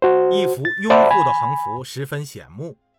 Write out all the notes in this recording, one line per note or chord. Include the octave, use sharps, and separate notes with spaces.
F#4 C5
A6
C5 D5 E5 F#5 A5 B5
G#5 B5